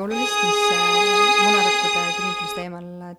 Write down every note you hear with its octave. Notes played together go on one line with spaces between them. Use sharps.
G#4 D#6